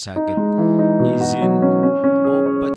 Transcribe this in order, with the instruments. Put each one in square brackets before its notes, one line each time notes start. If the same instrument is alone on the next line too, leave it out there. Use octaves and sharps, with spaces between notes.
[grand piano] D#4
G#3
E3
D#4
B2
F#4
F#3
C#4
C#4
C#4
G#4
C#5